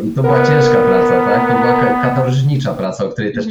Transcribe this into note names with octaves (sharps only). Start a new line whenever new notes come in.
B3 A#4